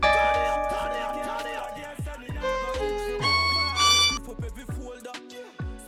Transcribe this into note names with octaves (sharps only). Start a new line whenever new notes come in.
D5 D#5 G#5 D6
C5
G#4
C#6
D6 F#6